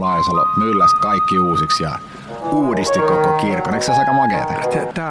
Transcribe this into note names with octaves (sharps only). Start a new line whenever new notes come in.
C6
D#6
A#2
E3
G#3
D#2
C#5
D#3
F#3
B2
G#5
D#3
B2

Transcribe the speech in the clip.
Laajasalo mylläsi kaikki uusiksi ja uudisti koko kirkon. Eikö se aika makeeta? Tämä